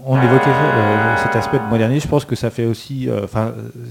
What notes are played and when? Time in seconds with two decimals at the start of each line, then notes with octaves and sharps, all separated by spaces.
0.15 G3 G#3 A#3 C#4 F#5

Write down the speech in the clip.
on évoquait ça, euh, cet aspect le mois dernier. Je pense que ça fait aussi, euh, enfin, euh,